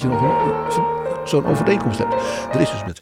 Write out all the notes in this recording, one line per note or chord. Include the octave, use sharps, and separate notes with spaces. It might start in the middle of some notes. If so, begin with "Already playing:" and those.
Already playing: D#2 D#3 G3 A#3
A#4
C5
A#4
A4
A#4
C5
C2 A#2 A3
A#4
C5
D5
D#5